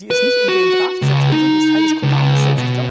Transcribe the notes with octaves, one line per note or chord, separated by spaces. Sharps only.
B4
F#4
C#2
D#4
C#2
B2